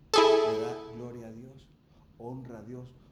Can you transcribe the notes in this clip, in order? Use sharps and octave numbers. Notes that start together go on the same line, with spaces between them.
E4 G#4 A4